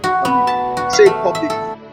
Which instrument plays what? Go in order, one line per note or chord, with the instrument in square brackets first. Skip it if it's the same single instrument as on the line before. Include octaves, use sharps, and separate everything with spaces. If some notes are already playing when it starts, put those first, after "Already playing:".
[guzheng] F#4
B3
A5
F#4
F5
A3
E5
A4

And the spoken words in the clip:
um, say it publicly.